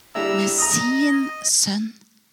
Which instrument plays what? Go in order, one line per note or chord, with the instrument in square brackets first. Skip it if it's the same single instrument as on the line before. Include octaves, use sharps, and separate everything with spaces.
[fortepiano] G3 D4 E4 [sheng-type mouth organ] A#5 E6
[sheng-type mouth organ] D#5 [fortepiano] A#5 D#6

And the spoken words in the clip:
med sin sønn